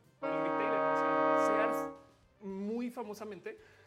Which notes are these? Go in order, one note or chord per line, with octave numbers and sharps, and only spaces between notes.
D#3 C#4 D#4